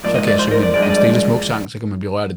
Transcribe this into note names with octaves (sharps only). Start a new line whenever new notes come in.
G#2 F3 A#3 D5
D#5
D5
C5
A#4
D5
G2 F3 G#3 D5
D#5
D5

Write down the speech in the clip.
Så kan jeg synge en, en stille, smuk sang, så kan man blive rørt af